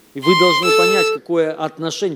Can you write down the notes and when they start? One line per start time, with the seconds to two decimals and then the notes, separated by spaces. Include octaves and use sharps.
0.25 C6
0.65 A4 E6